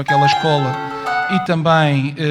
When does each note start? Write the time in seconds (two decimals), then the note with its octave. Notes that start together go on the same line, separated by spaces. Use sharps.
0.08 F4 G#5
0.25 F4
0.32 G5
0.41 F4
0.58 A4
0.73 C#4
0.90 A4
1.06 B3 F#5
1.22 D4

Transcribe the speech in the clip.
aquela escola e também